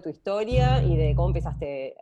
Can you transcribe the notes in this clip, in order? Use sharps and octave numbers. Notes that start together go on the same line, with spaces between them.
A#1 C3 D#3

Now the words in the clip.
tu historia y de cómo empezaste